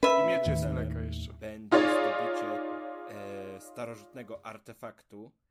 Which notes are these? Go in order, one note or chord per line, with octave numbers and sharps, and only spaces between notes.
C#4 B4 E5
D#2 A2 D#3
D#4 F4 G#4 C#5 D5